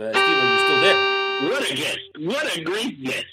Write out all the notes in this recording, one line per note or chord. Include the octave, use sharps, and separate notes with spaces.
G4 A#5